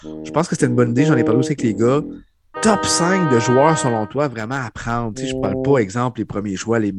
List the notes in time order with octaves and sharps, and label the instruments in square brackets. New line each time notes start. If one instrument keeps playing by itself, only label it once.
[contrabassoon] D#2
B1
D#3
E1
[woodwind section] G2 D#3 D#4
[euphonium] C3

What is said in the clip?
Je pense que c'était une bonne idée, j'en ai parlé aussi avec les gars top 5 de joueurs, selon toi, vraiment à prendre? Tu sais, je ne parle pas, exemple, les premiers choix, les